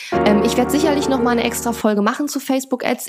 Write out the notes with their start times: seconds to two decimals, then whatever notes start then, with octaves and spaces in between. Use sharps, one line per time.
0.12 D#2 D#3 F#3 A#3 C#4 F4
0.66 F#4
0.83 G4
1.02 A4
1.19 A#4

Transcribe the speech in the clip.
Ähm, ich werde sicherlich noch mal eine extra Folge machen zu Facebook Ads.